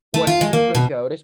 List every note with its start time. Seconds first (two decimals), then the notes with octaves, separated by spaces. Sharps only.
0.14 A3
0.27 F4
0.41 G#3
0.53 A#3
0.75 B2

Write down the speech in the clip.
o a estos influenciadores?